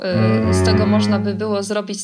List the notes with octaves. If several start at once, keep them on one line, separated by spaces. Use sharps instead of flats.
A2
F#2
G#2